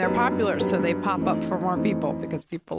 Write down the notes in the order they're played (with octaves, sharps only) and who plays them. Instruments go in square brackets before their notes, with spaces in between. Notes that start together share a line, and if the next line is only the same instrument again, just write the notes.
[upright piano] F#2 [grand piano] B3 D#4 G4 B4
[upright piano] G2
[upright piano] F#2 [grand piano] B3 D#4 G4 B4
[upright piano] G2
[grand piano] E3 A3 C4 D#4
E3 A3 C4 D#4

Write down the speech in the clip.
they're popular, so they pop up for more people because people